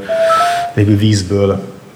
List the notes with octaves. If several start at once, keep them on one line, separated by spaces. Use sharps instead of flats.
E5
E5
E6
F5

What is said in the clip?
lévő vízből